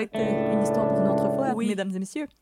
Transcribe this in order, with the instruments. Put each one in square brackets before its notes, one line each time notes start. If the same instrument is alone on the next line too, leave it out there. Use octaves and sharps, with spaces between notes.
[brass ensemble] C#2 A2 [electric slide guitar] A3 [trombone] D4